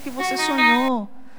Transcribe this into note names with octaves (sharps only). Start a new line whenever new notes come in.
F#4
D#4
D#4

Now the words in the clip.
que você sonhou.